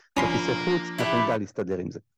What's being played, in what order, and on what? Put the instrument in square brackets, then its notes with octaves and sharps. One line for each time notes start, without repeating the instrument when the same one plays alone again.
[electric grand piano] F3 D4 [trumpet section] A#3 [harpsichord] C#4 B5 C6
[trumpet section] A3 [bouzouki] E4 G4 B4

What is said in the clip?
כרטיסי חוץ, אנחנו נדע להסתדר עם זה.